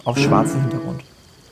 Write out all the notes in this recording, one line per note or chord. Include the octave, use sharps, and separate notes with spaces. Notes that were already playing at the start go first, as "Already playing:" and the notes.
C#3
D3
E3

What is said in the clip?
auf schwarzem Hintergrund.